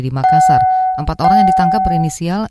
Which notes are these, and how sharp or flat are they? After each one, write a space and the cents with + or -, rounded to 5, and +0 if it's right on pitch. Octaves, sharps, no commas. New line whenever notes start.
F#5 +15
F#5 +35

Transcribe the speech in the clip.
di Makassar. Empat orang yang ditangkap berinisial